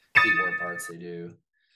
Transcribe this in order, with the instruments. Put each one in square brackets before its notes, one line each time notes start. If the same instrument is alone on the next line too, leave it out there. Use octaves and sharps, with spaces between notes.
[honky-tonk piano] D#6 A6 C#7 D#7 E7